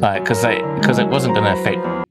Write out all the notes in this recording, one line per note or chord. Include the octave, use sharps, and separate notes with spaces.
F#2
A#4
E4
D3
G#3
F#3
C5
A#5
B4
F3
E2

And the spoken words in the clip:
like because they because it wasn't going to affect